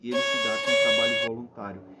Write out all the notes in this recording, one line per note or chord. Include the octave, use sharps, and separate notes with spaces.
C#5
C#5